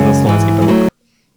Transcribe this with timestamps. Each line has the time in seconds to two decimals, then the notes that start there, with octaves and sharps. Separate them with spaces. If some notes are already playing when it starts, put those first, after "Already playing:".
Already playing: F#2 C#3 G#3
0.27 G#2 E3
0.62 G#3
0.68 F#3 A3